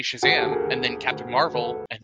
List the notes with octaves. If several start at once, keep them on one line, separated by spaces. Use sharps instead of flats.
D2 F#4 G#4
G4 A4
D3
G#4 A#4
D2
D2
D2
D2
D2 A4 B4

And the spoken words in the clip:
Shazam and then Captain Marvel and